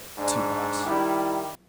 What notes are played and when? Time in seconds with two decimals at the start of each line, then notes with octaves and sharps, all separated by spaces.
0.18 G#2 D4
0.86 D#3 G3 E4